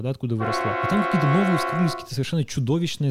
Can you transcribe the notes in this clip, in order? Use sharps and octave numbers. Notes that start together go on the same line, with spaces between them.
C#4 F4 F#4 C5 E5 C#6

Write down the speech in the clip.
да, откуда выросло. И там какие-то новые вскрылись, какие-то совершенно чудовищные